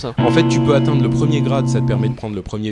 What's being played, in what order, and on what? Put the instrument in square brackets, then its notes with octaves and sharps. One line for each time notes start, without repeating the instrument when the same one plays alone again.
[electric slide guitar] C3 A#3 B3 D4 E4 F4